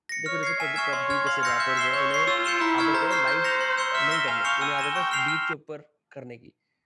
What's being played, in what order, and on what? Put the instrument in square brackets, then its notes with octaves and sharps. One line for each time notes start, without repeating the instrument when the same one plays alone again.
[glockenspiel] A#6 C#7
[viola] C#5 [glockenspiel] F6
[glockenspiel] G#6 C7
[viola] E5 [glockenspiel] G#5
[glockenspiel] C#6 F6 G#6
[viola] C#5 [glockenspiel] C6
[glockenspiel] F6 G#6
[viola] F5 [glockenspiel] C6
[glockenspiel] E6 G6 A#6 C#7
[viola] E5 [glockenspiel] G6
[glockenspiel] C7 E7 G7
[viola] C#5 [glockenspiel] G6
[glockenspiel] C7 G7
[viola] F4 [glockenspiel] E6
[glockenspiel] G6 C#7 E7 G7
[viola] E4 [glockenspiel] A#5
[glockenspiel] C#6 F6 G#6
[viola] C5 [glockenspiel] A#5
[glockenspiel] C#6 F6 C7
G6
A#6 C#7 F7
C6
E6 G6 C#7 G7
[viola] E5 [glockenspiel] F6
[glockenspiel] A#6 E7 G7
[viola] F5 [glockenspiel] G#5
[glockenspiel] C#6 G6 C#7 F7
[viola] G#5 [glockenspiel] E6
[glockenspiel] A#6 E7 G7
[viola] G5 [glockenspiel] C#6
[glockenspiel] F6 C7 F7
F6